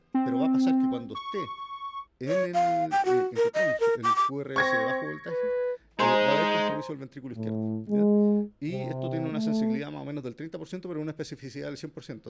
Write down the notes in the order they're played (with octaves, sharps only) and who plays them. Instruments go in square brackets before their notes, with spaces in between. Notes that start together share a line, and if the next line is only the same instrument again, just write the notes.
[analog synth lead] C4
C#6
[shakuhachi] C#5
F5
G5
F#4
A#4
D#5
A#4
D6
D6
[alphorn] C4 [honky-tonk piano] C#6 G#6 A#6
[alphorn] B4
[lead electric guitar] G#3 [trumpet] D#4 [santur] C5 G#5 A#5
[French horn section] A2
G#3
C3
A3